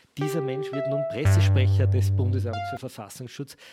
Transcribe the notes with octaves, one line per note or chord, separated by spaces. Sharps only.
G4
E5
G2
F5